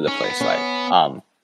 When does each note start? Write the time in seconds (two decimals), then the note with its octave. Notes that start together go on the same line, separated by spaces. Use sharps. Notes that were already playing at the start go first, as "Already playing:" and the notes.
Already playing: D#4
0.08 C#4
0.24 B3
0.41 C#4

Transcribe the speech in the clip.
the place, right? Um,